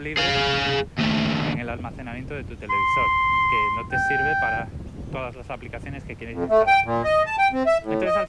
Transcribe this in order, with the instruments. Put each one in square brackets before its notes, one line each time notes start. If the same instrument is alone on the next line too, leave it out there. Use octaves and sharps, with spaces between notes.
[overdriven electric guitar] G#4 F5
D#2 A3
[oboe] C6
G5
[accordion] F2
A3
G5
A#2
D#5
A5
G5
C4
E5
A2
D#5